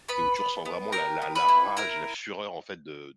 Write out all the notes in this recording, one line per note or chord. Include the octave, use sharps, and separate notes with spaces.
B3 B4 B5
B3
B3
G4 A#4 A#5
B3
B4 B5
E4
E4 A#4 A#5